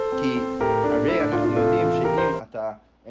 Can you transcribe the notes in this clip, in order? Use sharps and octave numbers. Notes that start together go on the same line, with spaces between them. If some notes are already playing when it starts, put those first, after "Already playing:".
Already playing: A4 C5
C4
C4
A2 G4 A#4
A2 D4
A2 E4
D4
A2 D4 F4
D4 F4
C3 F4 A4
E3
E3 G4 A#4
C5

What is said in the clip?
כי הרי אנחנו יודעים שאם אתה אה,